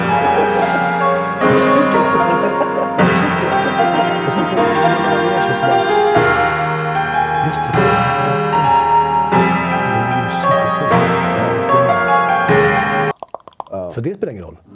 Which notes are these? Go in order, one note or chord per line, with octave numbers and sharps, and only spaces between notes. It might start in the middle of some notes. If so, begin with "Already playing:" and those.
Already playing: F2 C#3 G3 A#3
G#5
G#5
G5
F5
C#5
G2 D#3 G#3 C4 D#5
D#5
C#5
A#4
F4
G1 F2 C3 D#3 G3 D#4
G4
F4
D#4
F4
D#4
G2 D#3 A#3 F4
G4
F4
G4
F4
G4
F4
G4
F4
G#4
D#2 D#3 A#3 F5
G5
G#5
G#5
G#5
D#2 C#3 G3 G5
A#5
G#5
A#5
F2 C3 G3 G#5
G5
G5
C#5
D#5
G1 F2 C3 F3 A#3
C#5
F5
G#5
G5
D#2 C#3 G#3 G5
G5